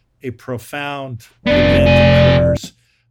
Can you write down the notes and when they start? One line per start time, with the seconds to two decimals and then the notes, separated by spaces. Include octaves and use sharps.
1.47 F1 B3 D4 D5
1.86 C3 G#5